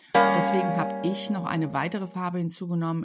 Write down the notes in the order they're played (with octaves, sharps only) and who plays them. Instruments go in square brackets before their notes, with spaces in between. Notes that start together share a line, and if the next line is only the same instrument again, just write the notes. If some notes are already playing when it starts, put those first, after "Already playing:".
[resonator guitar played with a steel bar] G3 A#3 C#4 F5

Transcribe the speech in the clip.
Deswegen habe ich noch eine weitere Farbe hinzugenommen.